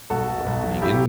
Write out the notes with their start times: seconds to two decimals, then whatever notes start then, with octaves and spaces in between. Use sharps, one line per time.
0.10 B1 F#4 A4
0.29 B2
0.46 B1
0.63 F#3
0.82 E4 G4